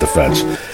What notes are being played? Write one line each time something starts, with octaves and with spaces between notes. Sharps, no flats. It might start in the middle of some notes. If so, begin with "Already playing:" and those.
Already playing: A4
D#3 F#3